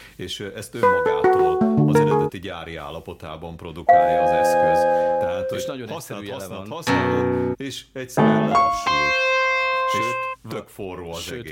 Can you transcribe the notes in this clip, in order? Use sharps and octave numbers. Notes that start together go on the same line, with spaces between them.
B4
A4
F#4
F#4
A3
D3
A#4
G#4
E2 C5 D#5 F5 G#5
F#2 B2
G#1 A3
F5 C#6
C5